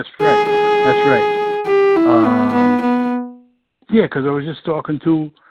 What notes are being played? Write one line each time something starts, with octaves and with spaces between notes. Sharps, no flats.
G#4
G#4
G4
E4
B3
B3
B3